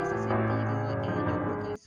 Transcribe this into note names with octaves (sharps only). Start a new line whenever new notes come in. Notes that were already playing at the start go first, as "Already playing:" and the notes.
Already playing: C2 E3 F4 G4
A2
A1 E4 F#4
A1
C#3
F#2
F3 D#4
D4
G#1 D#4
G#3